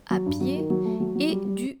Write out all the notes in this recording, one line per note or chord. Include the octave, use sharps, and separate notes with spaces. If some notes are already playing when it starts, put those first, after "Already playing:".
F#3
G2
F#3
D#3
F#3
A3
F#3
F#3
G3
G3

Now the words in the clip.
à pied et du